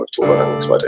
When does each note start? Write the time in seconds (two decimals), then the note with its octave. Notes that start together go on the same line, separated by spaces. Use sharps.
0.22 G2 C#3 A3 A4 D5 C6